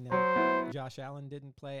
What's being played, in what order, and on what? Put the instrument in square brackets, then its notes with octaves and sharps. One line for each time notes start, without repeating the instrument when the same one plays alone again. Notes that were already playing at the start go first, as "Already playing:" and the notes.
[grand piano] F#3 [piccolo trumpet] C5
[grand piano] B3 E4